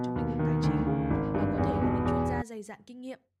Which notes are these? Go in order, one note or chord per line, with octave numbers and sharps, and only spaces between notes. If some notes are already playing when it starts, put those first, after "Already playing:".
Already playing: B2
D#2
D#3
D2
C#3
G#1
G2
E2
B2
E2